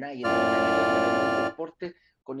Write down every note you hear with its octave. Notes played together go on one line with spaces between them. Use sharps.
F#2 A2 F4 D5 F6